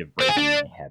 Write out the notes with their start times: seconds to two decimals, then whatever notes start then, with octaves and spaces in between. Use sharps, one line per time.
0.21 C4
0.29 G#4
0.37 D4